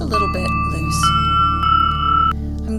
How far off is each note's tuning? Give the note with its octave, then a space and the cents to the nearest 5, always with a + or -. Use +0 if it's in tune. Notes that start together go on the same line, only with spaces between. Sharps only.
D6 -5
E6 +45
E6 +0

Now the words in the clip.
a little bit loose. I'm